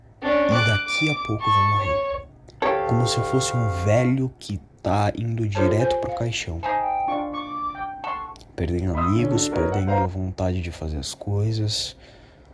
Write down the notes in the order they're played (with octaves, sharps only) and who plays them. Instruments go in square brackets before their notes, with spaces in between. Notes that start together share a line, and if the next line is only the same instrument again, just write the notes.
[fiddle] C#4 D4
D6 F#6
D6
A5 C#6
C#5
[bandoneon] D2 A3 F5 [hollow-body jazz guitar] G4 A4 [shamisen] C#5
[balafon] F4 G4 A4 C5 C#5 A5
C5 G#5
F5
[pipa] D#4 G#4 A4 [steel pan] C5
[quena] G5
[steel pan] D4 F4 C#6
[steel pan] C#6 [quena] D6
[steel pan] G5
[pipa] A4 [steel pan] F#5 C6 [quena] C#6
[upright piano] E5 B5 C6 D#6 E6
D3 C#4
D4 F#4 A4
D#4 F#4 A#4 B4 C#5
F#5
B4 C5 F5 A#5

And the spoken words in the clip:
e daqui a pouco vou morrer. Como se eu fosse um velho que tá indo direto pro caixão. Perdendo amigos, perdendo a vontade de fazer as coisas,